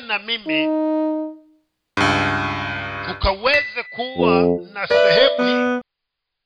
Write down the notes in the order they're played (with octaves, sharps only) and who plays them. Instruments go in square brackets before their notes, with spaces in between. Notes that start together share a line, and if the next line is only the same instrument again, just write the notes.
[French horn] D#4
[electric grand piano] C#2 G2
B6
[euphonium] F2
[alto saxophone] B4 [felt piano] D5 E5
[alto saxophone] B3